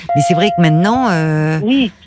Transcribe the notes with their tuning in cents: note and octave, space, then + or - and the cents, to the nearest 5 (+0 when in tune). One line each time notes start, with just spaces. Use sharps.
F5 -15